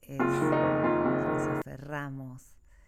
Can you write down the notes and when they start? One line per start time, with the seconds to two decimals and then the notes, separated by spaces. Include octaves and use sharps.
0.20 F#1 F4
0.41 D#3
0.52 D#4
0.63 F2
0.84 F#1 F4
1.06 F#1
1.27 D#3